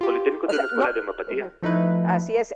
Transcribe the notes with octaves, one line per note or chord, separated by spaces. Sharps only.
F4 G4
F6 F#6
F3 A3 D#4 E4 B4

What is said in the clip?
Politécnico tiene una escuela de homeopatía. Así es,